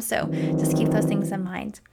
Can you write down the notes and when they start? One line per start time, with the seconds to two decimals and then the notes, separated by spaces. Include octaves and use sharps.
0.18 D#3 E3 F#3 C4